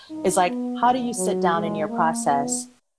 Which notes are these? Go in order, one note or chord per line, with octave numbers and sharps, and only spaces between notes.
G#2 E3 D#4
B3
E2 C#3 E3 B3
F#3
A#2 F#3 G#3
A#3
F#2 E3 B3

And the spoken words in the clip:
Is like, how do you sit down in your process